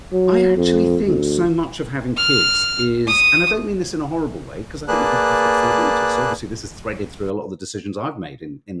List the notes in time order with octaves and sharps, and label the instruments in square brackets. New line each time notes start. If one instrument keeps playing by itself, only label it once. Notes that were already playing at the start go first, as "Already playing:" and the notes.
[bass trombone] F#3
F2
D2
[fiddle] F6
D#6
[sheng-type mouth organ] A#3 G#4 B4 D5 A5 F#6